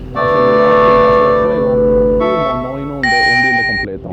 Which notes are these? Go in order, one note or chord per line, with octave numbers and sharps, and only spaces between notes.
D2 A3 B4 D5
A4 E5 C#6
G5 A#6